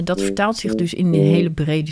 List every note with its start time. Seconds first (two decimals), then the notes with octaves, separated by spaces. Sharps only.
0.16 G2
0.64 A2
1.12 G2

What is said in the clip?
dat vertaalt zich dus in een hele brede